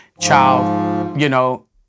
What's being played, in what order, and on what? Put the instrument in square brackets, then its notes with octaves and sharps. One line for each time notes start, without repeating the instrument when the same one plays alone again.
[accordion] G#2 F3